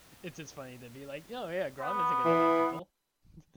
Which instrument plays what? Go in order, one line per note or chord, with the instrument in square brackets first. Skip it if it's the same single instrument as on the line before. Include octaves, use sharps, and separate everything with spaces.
[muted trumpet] B3
[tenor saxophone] E3